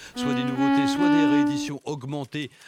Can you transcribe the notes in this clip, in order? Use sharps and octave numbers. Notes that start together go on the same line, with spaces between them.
B3
C#4
D4